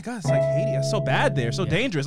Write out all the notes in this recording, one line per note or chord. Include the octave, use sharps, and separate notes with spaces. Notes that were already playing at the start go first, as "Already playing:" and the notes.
C#2 E5